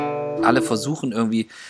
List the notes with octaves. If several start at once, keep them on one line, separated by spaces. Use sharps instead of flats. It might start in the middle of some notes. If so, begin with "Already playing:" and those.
Already playing: B2 D3
E4